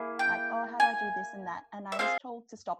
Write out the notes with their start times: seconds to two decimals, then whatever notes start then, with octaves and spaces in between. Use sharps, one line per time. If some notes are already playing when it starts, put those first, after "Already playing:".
Already playing: A#3 E4 G#4
0.19 G5
0.80 G#5
1.92 E5
1.99 C4 F4 G#4 F5